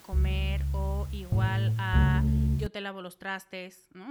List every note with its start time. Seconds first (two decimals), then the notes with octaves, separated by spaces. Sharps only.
0.12 C#2
1.32 A2
1.93 C#2 C#3 A3